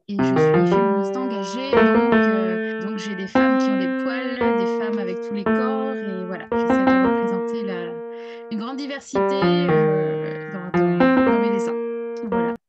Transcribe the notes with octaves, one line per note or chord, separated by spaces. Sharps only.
C3
D#3
F3
G3
A#3
A3
A#3
A3
C4
A#3
A3
A#3
C4
C4
A#3
G3
F3
D#3
F3
C4
C4
A#3
A#3